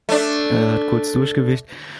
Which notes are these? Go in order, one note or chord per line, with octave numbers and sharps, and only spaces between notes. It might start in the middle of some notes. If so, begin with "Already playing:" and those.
A3 D4